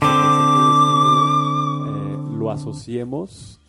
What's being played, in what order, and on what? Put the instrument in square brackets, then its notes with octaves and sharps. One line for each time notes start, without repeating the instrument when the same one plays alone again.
[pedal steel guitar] D3 C4 [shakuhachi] D6